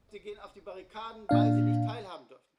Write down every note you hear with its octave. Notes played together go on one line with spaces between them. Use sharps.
A#2 D4 F5